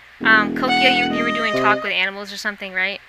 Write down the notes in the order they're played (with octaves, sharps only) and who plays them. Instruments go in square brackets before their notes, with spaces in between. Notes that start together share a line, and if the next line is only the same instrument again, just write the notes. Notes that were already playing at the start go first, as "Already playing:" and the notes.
[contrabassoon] E1
[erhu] F#5
D#5
[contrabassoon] C3